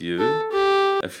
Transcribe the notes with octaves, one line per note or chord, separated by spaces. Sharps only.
A4
G4